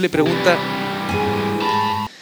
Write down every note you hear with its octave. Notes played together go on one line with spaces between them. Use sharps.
C3
E3 G3
G#2 G#5
A5 B5